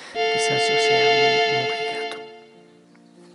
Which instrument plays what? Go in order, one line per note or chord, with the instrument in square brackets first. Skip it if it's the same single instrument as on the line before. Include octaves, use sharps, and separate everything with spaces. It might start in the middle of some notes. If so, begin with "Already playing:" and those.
[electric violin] A4 F5